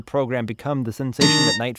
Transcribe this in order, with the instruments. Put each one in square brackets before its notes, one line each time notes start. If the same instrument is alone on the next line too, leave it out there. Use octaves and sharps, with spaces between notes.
[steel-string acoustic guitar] D#3 D4 [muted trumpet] A#5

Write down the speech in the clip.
program become the sensation that Night